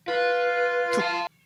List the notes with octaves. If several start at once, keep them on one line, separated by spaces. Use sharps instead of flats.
F4 B4
F5 A5